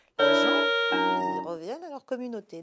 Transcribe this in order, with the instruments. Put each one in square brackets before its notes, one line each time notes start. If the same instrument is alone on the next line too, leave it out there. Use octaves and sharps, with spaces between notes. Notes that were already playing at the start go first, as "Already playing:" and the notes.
[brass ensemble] D4 E4 [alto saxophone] A#4 [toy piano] C#5
[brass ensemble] F#2 A#5 [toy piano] D4 E4